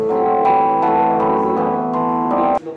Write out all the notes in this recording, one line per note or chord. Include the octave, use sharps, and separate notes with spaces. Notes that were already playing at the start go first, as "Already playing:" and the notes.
Already playing: A2 A3
F#3 C4 E4
E3 G5 B5
A3 E4 F#5 A5
F#2 G5 B5
E3 B3
E3 A5 C6
G3 C4 D#4